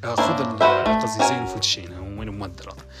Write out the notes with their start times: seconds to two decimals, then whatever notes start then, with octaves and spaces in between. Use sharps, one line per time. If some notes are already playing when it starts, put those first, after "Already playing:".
0.18 A#3 C#4 D4 E4 C5
0.61 F#4 B4 C5 E5
0.86 A3
1.19 C#4 F#4 A#4 G#5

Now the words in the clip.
آه خذ قصدي الزين وفوت الشين وين مودر